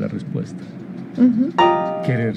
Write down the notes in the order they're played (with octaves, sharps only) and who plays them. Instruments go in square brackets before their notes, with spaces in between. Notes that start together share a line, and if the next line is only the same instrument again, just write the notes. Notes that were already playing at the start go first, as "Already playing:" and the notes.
[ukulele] F4 G4 D#5 [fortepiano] A#5